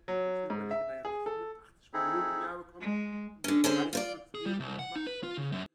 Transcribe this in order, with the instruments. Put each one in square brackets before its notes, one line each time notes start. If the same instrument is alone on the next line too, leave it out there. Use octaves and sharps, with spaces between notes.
[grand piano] F#3
G#2
E5
G#4
A4
[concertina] C4 D#4 E4 G#4 A4
[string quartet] G#3
[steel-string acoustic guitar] D3 C#4
D3 C#4 G#4 C5
F4 C5 D5
[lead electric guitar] G#4
G3
C2
F#5
D#4
B4
F4
C#3
F#2